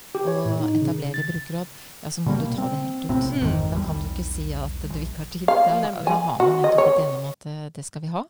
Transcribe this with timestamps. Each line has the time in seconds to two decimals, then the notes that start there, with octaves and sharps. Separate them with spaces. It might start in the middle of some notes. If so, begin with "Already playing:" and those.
0.15 G4
0.27 C#5
0.45 A2
0.60 D#4
0.82 C#3
1.14 A6
2.26 B2 G3 A#3
2.58 C4
3.09 A#1 A2 C3 C4
3.41 A1 F2 G#2 D#3
3.74 B1 E2 G3
4.90 A#1
5.48 F5
6.07 G#5
6.40 F#4
6.64 D#5
6.78 C#5